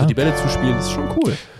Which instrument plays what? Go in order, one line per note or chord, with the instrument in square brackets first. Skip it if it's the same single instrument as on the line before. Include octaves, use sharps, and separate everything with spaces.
[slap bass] F#1 F#2 D3 [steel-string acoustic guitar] D#3 F4 A4 [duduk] F#3 [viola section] D5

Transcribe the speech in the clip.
so die Bälle zuspielen, das ist schon cool.